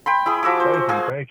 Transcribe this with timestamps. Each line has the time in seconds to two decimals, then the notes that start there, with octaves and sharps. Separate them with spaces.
0.06 G5 B5 C6
0.26 E4 G#4 D#6
0.43 F3 F#4 E5 D6
0.60 C5
0.74 C5
0.89 A#3 G#4 G#5